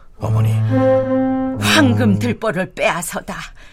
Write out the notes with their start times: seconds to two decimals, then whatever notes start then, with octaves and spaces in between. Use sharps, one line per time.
0.21 A2
0.73 C4
1.07 C4
1.58 G#2